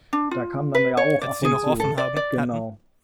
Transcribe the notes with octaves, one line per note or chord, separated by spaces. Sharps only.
D4
F4
B4
C#5
D5
G#4
A4
D5
D5